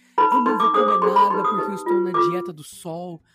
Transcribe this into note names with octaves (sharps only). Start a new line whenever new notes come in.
D#4 B4 B5
B5
D#4 B4 C6
D6
D4 G#4 C5 D#6
D6
D4 G#4 C5 C6
B5
D#4 G4 B4 C6
D#6
D#4 G4 B4
F4 B4
F4 B4 D6